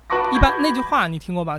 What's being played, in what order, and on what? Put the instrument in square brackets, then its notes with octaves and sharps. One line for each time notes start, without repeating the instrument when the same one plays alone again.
[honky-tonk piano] F#4 B4 A5 C#6 D6 A#6
B5 D6 G6 G#6